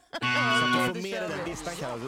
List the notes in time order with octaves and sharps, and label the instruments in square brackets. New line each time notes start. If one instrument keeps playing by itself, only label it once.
[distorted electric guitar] B2 [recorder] C#6 [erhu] F#6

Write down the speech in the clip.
Så att du får med den listan Carro.